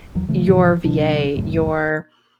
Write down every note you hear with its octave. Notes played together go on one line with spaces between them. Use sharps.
F1 D#2 E3 F#3
C#3 E3 A3
G#2 C3 E3 F3
D2 C3 F#3 D4
G#1 C#2 F#2 A2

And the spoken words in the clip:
your VA, your